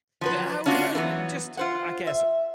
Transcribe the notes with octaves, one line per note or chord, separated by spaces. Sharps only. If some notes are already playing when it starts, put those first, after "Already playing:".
F3 F#3 B4
C#4 D4 F4 F#4
E3 F#3 G#3 B3
F4 C5 F#5
E5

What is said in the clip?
How? Uh, just, I guess,